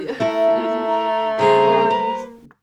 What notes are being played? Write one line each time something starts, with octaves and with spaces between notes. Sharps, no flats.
A3 E4 A4 A#4
A#5
C#3 G3 C4 G#4 C5 A#5
A#3 B4 C5